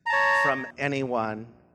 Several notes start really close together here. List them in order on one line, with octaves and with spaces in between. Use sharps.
A#5 A5 C#5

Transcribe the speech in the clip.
from anyone